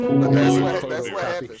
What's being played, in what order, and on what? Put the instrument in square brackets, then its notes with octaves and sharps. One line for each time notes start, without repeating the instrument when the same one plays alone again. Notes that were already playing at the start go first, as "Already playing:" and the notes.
Already playing: [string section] B3
[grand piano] C#3
C#3
F#4
F#4